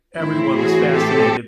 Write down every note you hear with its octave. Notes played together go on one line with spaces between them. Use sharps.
A2 E3 A3 C4 E4
F#4 G#4
G4 A4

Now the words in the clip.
everyone was fascinated